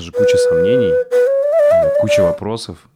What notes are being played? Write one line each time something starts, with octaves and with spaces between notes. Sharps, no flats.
B4
B4
C#5
D5
E5
D5
E5
C#5
D5
D5